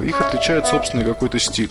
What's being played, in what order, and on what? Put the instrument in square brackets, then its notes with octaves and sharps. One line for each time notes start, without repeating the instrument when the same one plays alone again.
[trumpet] C#4
[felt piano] E5
D5
E5
D5
[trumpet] B3 [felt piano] E5
[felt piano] E5